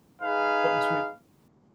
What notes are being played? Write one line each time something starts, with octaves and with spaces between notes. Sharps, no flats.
D#4 G#4 B4 F5